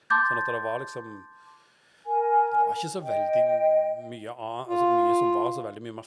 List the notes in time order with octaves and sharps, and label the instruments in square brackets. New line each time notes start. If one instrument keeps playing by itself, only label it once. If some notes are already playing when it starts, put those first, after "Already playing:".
[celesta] A5 C6 D6 G6 A6
[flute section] A#4 G#5
D#5 G5
[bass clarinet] F4